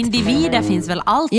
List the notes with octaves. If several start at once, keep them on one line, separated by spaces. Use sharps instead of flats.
E2
E3
E2
E3
G#2